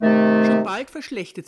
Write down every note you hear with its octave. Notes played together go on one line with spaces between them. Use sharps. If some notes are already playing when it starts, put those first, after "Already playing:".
C3 D#3 A3